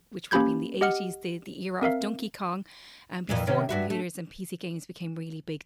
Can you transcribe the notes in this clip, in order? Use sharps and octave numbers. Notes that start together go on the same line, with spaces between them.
A#3 C#4 G4 B5 G6 G#6
G4 D#5 F#5 F6 C#7
C4 A#4 E5 F5
F2 A#2 E3
C3 D#3 C#4
G2 F#4 E5
A3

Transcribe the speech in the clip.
which would have been the 80s, the, the era of Donkey Kong, um, before computers and PC games became really big.